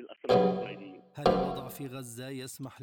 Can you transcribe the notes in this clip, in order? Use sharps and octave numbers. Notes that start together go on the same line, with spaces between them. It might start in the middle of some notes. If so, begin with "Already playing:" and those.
B1 G2 C#3 E3 F#3 B3
F#2 B2 F3 A3 F5